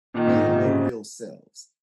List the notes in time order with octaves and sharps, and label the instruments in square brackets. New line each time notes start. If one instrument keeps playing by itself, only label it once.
[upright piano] A#2 [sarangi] D#3
[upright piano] G#2
A#2
C3
C#3